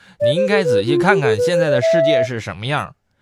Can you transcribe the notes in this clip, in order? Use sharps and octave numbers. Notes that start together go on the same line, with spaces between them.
D5
C5
A4
B4
F4
G4
A4
B4
C5
D5
E5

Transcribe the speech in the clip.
：“你应该仔细看看现在的世界是什么样，